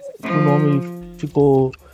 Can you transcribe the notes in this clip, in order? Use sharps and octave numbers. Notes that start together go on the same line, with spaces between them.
F3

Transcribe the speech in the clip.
que o nome ficou